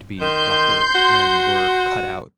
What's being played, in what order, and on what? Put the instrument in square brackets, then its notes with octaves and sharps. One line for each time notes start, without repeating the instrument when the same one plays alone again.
[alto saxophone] D#3 [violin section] C6 G6
[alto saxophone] F#4